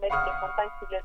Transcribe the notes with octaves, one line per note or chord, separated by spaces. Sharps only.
F5 F#5 B5 C#6 D#6 F6